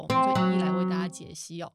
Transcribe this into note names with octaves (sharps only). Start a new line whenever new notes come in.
C4
F#3